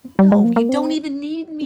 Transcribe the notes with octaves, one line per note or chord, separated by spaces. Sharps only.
G3
G#3
A#3
A#3
C4